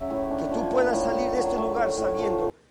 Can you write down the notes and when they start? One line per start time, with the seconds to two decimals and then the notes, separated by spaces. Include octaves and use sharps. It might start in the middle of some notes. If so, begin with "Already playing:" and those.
Already playing: C#3 F#3 E5
0.10 A2
0.31 D4
0.51 F3
0.72 A#3
0.93 A2
1.14 A2
1.35 F#3
1.56 A3
1.76 A2
1.97 A2
2.18 F3